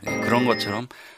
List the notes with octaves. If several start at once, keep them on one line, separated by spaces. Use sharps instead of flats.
A2 G3 C4 D#4 C7
A6
A#6
A#6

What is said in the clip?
예, 그런 것처럼